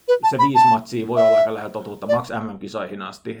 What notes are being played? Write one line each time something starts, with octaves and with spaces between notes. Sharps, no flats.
B4
A5
B5
A5
E5
D5